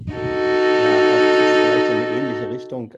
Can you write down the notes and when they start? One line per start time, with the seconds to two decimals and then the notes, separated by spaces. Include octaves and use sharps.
0.12 D#4 F#4 A4